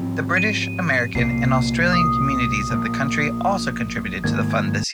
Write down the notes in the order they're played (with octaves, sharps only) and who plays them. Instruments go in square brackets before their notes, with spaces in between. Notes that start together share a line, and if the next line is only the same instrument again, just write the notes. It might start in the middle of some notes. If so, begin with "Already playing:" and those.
Already playing: [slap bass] G#2 F3 C4
[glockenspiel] D#7
[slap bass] C2 A#2 A#3 [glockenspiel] C7
[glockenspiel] D#6
[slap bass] A#1 A#2 A#3
[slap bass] G#2 D#3 A#3 [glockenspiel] G#6
[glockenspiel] G#6